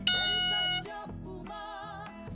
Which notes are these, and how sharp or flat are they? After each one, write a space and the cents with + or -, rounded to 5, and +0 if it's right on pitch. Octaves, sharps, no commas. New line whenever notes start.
F#5 -25